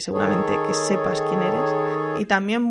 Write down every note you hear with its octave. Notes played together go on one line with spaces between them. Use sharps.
D#3 G#4 A4 C#5